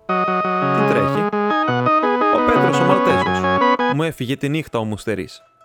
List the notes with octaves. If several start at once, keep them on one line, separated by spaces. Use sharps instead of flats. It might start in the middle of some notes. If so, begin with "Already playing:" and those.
F#3 D#5
F#3
F#3
C#3
G#3
C#3
G#3
G#3
D#4 G#5
B2 F#5
D#4 D#5
B3 G#4
D#4 G#4
B3
C#3 F#4
B3 F#5
C#4
F#2 G#5
B5
F#2 G#5
C#4 G#5
B3 B5
B3 G#5